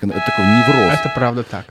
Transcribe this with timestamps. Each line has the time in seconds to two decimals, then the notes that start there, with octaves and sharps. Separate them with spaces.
0.14 E5 G#5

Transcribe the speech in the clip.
контент. Это такой невроз. Это правда так.